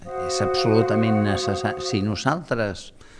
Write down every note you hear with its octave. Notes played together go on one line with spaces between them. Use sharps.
F#4 C5 F5 D#6